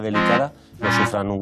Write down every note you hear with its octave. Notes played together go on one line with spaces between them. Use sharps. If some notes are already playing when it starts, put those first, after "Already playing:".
F3 G#3 C4 F4
A#2 G3 C#4 F4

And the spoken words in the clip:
delicada, no sufra